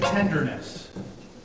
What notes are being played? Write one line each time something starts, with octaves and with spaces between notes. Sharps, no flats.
C5 C#5 F5 G#5 A#5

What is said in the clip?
tenderness.